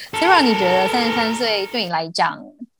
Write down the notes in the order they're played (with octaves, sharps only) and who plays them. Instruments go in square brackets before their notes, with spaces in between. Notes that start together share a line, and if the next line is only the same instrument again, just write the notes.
[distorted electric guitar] A4 A#4